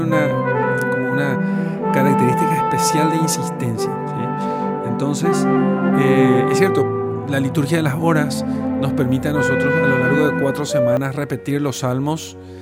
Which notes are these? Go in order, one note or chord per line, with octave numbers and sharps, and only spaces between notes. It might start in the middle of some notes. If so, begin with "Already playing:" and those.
Already playing: C3 G3 B3
C5
B4
A4
B4
E3 G3 B3
A4
D3 F3 B3
G4
D3 G3 B3 A4
D3 G3 C4 G4
F4
G4
F4
F4
G4
A2 E3 B3
D3 A3 C4
E3 A3 C4 B4
D5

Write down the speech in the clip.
una, como una característica especial de insistencia. Entonces, eh, es cierto, la liturgia de las horas nos permite a nosotros a lo largo de cuatro semanas repetir los salmos,